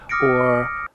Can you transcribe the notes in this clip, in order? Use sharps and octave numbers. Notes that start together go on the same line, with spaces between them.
D6 D#6 F6 A#6 C#7 D7